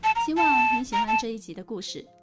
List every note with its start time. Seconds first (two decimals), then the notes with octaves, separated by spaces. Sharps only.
0.04 A5
0.16 A#5
0.37 A5
0.93 A#5
1.08 A5